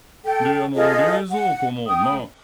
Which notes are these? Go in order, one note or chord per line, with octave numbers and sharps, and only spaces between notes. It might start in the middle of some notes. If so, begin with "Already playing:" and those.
A4 G5
F4 G#4 A4 D#5
F#5
G5 D#6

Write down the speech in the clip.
であの冷蔵庫もま